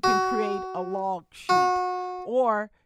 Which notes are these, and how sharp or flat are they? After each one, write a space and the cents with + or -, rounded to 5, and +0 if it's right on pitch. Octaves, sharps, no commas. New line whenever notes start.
F#4 +20
F#4 -30